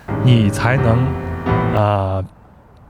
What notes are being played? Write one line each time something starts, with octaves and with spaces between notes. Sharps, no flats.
A1 G2 D#3 G#3 C#4
F1 E2 C3
A#1 A2 E3 G3 B3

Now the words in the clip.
你才能啊。